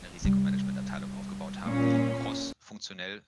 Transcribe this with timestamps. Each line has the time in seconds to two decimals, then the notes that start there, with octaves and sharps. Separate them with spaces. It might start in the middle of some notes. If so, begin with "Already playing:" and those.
0.22 C3 G3
1.66 A#2 C#4